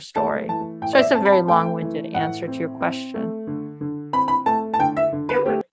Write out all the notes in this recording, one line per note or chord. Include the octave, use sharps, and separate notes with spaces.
A3 A5
E3 A5
A2 G5
D5
E5
C4 A5
B5
A5
A3 G5
E3
A2 F#5
C4
C4
A3
D3
D3
C4 B5
B5
A3 A5
A5
D3 G5
E5
D3
B4
A3 G4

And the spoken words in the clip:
story. So it's a very long-winded answer to your question. It was